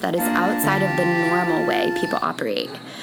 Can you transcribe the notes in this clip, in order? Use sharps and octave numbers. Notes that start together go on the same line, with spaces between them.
A#3 D4 F4 A5
D3 G4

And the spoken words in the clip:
that is outside of the normal way people operate